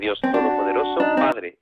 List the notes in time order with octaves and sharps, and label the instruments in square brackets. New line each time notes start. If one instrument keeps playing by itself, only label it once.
[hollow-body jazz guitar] C4
[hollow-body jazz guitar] D4 [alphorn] F#4
[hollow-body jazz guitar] D4 [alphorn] D#4
[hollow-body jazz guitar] C4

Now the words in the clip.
Dios Todopoderoso, Padre,